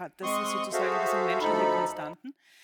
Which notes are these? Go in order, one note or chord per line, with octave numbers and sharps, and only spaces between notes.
G#3 C4 C6 C#6 D#6
F#4 G#4 A4 C5 E5 F5
D2 F3 D#4 A4 B5